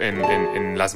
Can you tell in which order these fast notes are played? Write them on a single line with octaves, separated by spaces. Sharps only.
A4 F#4 D5 A5 G#4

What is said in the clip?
en, en- en las